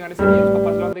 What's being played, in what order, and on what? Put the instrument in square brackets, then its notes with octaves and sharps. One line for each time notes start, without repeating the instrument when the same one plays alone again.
[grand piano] A1 [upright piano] G3